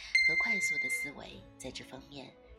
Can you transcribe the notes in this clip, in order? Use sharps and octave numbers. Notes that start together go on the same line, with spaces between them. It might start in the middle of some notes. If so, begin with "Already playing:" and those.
C7